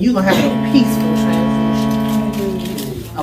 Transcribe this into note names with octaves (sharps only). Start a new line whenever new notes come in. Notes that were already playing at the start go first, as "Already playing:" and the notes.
C#3 A3